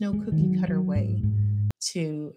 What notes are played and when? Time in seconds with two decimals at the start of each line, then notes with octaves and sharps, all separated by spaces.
0.13 G#3
0.32 D#3
0.41 F#3
0.68 F#3
0.95 G#2
1.23 G#2